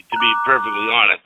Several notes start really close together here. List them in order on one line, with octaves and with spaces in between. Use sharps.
A#5 F#6 D6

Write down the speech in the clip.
to be perfectly honest.